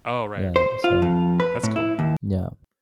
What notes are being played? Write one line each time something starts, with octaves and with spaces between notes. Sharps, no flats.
C5
F4
F2
B4
A2
E4
D#2